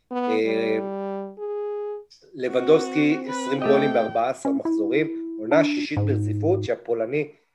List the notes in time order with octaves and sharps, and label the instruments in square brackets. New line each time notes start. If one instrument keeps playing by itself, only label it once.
[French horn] B3
G3
G#4
[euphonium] C4 [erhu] F#4
[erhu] B4
[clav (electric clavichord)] A3 G4 D#5 [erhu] G5
[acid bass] C#4
E4
D4
G#2